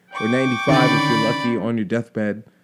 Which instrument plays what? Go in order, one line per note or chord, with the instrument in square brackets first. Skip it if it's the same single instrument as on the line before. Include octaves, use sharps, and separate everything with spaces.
[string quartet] G5 C#6 D6
[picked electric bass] D3 D#3 [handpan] C#4 [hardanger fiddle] D5 B5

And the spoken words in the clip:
or 95 if you're lucky on your deathbed